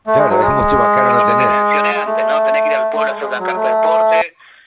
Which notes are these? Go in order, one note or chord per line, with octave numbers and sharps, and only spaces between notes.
A3
G#3
F#3
G#3
G#3
A3
A3
G#3
G#3
F#3
A3